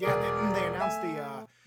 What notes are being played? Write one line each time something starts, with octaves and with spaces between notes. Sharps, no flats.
E1 G#4 A#4 D5 D7
A3 E5 G#5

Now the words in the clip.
Yeah, they, they announced the uh,